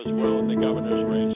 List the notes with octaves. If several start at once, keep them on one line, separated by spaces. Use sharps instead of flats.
A3
E4 A4
A3
E4 A4
A3
E4 A4
A3